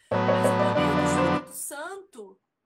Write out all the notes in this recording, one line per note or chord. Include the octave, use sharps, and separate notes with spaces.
A2 F#3 B3 C#5
C#5
C#5
D5
F2 D3 F#3 B3 D4 D5
D5
C5